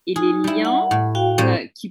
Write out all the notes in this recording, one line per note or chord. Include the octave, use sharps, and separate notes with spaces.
D#4 G#4
G3 E4
F#5
A2
F#4 F5 G5
A2 G3 C4 C5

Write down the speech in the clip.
et les liens qui